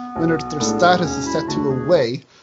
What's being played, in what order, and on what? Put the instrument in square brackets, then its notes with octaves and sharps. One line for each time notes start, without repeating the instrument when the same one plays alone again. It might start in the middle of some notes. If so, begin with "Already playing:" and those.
Already playing: [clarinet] B3
[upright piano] B1
A2 G#3 D4 A4
[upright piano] E1 [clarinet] C#4
[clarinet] E4
[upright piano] D2 D3 [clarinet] F#4
[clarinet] G#4